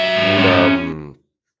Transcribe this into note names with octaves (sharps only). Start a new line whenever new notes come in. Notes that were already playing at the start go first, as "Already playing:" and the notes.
Already playing: F#3 E5
G#2
C#4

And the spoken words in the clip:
una mm,